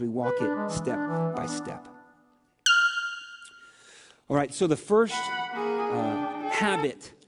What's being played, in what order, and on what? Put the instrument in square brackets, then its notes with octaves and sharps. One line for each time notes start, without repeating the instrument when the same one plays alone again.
[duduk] B4
D4
G#3
E3
D4
E3
B3
D4
[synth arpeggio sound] F6
[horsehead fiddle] F#5 B5
A#3 G#4
D4 G5
A4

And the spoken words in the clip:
we walk it step by step. All right, so the first uh, habit